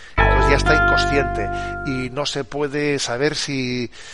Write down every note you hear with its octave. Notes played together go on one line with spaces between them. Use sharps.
G1 E4 A4 G#5
F4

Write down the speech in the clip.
Entonces ya está inconsciente y no se puede saber si